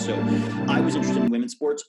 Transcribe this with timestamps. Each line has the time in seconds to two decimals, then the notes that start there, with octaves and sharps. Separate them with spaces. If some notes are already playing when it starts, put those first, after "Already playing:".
Already playing: A2 G3 A#3 D4 A5
0.51 C3 G3 C4 E4 A5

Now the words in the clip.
So I was interested in women's sports.